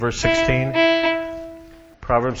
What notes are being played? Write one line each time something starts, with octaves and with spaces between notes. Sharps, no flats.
E4
E4